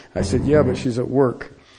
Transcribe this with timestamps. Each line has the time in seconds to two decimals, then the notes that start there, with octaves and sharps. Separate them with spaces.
0.19 F1 F2 G#2 G3
0.35 F#1 D2
0.52 F#2 C3 G3